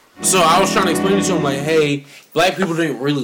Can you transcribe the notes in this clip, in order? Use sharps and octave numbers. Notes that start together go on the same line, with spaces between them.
F2 E3 G#3 D4 F#4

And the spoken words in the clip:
so I was trying to explain it to him like, hey, black people didn't really